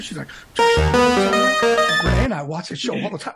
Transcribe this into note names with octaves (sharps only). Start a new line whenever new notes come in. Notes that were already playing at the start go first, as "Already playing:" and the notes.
A#4
D#2
B3
G3
D#5
D#5
A#3
D#5
A6
B1